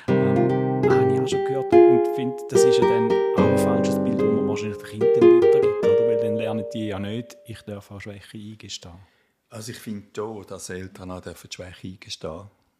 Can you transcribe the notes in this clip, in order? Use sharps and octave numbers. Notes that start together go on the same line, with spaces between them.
C3 D#3 G3
F4
G4
G#4
G4
G4
F4 G#4
G4 A#4
G4 A#4
G4 A#4
G2 D3 G3 C4 D#4 G#4 C5
G#4 C5
G4 A#4
F4 G#4
G4 A#4
G#4 C5
A#4 D5